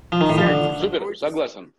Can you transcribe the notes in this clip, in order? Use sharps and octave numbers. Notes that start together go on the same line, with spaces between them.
F3
D#3
A2
F3
D3